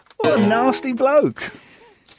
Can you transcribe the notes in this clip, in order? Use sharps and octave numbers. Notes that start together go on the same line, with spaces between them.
D#3
C#3
A#2
E2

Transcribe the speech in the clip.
What a nasty bloke.